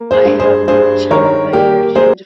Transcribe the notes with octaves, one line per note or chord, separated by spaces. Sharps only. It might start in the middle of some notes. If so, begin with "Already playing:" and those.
Already playing: A#3
G#4 C5
G2
G#4 C5
G2 G#4 C5
D#3 A#4 C#5
A#3 G4 A#4
A#3 G#4 C5